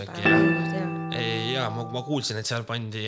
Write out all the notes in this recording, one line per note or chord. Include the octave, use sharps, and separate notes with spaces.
E3 G4 A6 E7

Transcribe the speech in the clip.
äkki jah? ja, eh, ja ma, ma kuulsin, et seal pandi